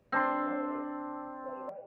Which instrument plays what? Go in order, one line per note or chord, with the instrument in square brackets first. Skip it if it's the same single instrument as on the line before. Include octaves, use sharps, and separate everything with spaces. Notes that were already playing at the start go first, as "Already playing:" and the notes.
[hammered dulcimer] C4 D4 C6